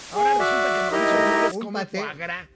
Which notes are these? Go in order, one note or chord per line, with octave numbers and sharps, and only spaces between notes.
G#4
F#4 D5 E5
D#4 E4 G4 A#4 D#5